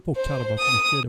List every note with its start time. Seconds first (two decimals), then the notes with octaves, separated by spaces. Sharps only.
0.16 C5
0.59 D#6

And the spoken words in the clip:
på att karva för mycket i det